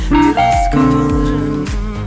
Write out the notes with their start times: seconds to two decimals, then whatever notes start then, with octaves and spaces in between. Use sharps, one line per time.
0.11 D4 E4 A#5
0.37 F5 G5
0.73 D3 C4